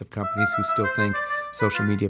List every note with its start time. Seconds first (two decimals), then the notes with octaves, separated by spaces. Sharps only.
0.23 E5
0.37 F5
0.53 E5
0.68 E5
0.84 C5
0.99 C5
1.14 D5
1.30 D5
1.60 B4
1.74 F4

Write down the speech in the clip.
of companies who still think social media